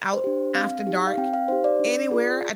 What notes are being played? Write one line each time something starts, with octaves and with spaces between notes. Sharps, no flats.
C5
D4 G4
C4 F5
D#4 G4
F5
C4 G5
F5
D#4 G4 C5
D5
D4
F4 G#4